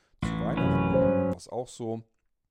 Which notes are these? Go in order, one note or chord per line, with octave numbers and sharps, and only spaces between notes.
A1 E3
F#1 F#2 C3 F#3 C#4 B4
G2 G#3 C5